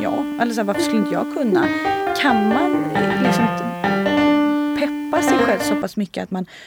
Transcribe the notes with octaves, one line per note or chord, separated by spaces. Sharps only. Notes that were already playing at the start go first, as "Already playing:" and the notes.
Already playing: D4
D4
D#4
G4
F4
G4
D4
D#3
G3
G3
F3
F3
G3
D4
D4
D4
C4
A#3
D4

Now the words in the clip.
jag? Eller så här, varför skulle inte jag kunna? Kan man eh, liksom peppa sig själv så pass mycket att man